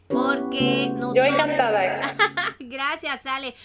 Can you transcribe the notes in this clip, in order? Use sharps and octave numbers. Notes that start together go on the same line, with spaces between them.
B3 C#4 E4 G4 B4 C#5
C#3 A3 B3 F#4 C5